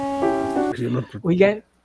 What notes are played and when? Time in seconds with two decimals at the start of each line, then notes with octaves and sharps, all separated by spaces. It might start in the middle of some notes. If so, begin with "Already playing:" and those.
Already playing: C#4
0.22 E4 G4
0.56 D4 F#4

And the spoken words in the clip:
Oigan,